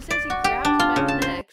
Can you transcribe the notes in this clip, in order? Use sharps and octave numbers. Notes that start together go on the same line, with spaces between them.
D5
F#4
G4
D4
F4
C#3
A5
C5